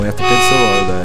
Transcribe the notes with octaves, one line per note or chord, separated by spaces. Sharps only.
F#4 D#6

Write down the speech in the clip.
i ettertid så var jo det